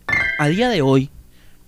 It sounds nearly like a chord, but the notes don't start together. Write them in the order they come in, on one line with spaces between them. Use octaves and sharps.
A6 C7 B6 G6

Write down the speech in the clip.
a día de hoy